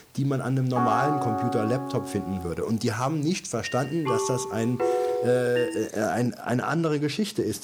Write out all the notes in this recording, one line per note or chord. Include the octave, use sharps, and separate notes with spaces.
C#4 F#4 G#4
A#6 F7
G4 A5 C#6 D6
F4 F#4 G#4 B4 F#5
E4 A#6 F7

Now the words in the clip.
die man an einem normalen Computer, Laptop finden würde und die haben nicht verstanden, dass das ein, äh, äh, ein eine andere Geschichte ist.